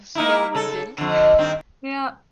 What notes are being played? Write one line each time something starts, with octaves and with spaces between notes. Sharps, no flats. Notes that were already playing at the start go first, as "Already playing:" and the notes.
A#3 D#4 E4
C#3 A4
F2 D3
G2 D#3 C4